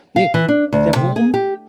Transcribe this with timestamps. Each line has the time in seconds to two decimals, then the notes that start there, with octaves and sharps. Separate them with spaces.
0.16 F5
0.34 E3
0.48 D4
0.73 D2
0.96 C3
1.16 G#4
1.34 G4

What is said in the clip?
Nee, der Wurm,